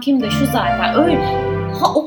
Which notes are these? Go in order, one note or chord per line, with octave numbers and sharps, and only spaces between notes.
E2 D3 A3 D5 F5
B1 B2 A3 D5 F5
G1 F2 C3 E3 G4 B4
G2 E3 G3